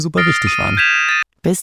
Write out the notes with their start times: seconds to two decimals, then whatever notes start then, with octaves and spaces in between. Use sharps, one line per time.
0.17 D#6 F6 A6 A#6 C7 D7
0.47 D#6 D#7
0.77 G6 G#6 B6 E7 F7
1.09 A6 A#6 D#7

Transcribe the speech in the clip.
super wichtig waren. Bis